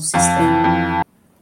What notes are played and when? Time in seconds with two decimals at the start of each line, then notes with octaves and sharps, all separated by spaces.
0.14 F2 F5 A5
0.39 E3
0.64 F2